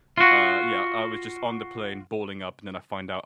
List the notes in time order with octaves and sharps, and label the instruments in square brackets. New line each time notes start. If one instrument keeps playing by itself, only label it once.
[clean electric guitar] F4 F#4